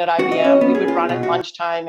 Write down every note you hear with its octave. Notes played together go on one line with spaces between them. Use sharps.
F#4
D#5
C#4
B3
G#4
F4
B2
F#4